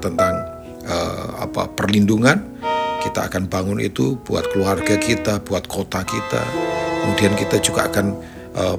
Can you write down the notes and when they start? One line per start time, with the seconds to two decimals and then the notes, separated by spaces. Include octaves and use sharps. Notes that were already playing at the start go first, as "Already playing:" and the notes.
0.19 E5
2.63 A#4 D#5
4.39 B4
4.77 D#4
6.07 C5 E5 A5 C6 D#6
6.54 E3 E4 F4 A4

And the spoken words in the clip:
tentang uh, apa perlindungan, kita akan bangun itu buat keluarga kita, buat kota kita. Kemudian kita juga akan uh,